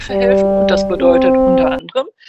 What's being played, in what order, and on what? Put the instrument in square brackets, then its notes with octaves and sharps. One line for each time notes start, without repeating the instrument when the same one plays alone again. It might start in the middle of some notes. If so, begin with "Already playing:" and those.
[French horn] G3
C4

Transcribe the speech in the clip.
verhelfen. Und das bedeutet unter anderem,